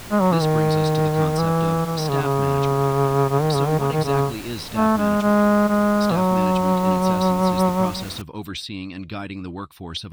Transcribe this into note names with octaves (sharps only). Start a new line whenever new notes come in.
G#3
F#3
E3
D#3
E3
E3
D#3
C#3
C#3
C#3
D#3
C#3
D#3
C#3
D#3
C#3
A3
G#3
G#3
G#3
E3
F#3